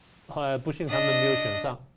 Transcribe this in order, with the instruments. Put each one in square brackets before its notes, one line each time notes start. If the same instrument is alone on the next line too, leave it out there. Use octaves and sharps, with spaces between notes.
[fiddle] D4 D#5